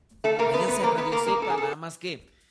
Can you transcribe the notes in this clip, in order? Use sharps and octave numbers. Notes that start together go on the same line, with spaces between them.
A3 A4
A#3 A#4
B3 B4
B3 B4
A#3 A#4
B3 B4
A#3 A#4
A#3 A#4
A4
G#4
A4